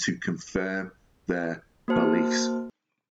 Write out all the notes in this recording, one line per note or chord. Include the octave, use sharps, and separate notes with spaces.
A#3 F#4 C5 A5 F6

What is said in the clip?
to confirm their beliefs.